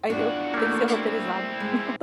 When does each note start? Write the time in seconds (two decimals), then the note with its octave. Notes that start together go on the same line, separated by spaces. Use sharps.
0.10 E2 D4 F4 F#4 G5
0.54 A3 A#3
0.88 C4 E4
1.60 G#3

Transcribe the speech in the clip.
Aí eu, tem que ser roteirizado.